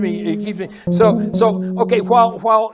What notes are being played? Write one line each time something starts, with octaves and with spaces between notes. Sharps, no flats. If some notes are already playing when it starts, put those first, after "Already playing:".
Already playing: G#3
F3
F3
A#3
G#3
F#3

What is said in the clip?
me. It keeps me. So so okay. While while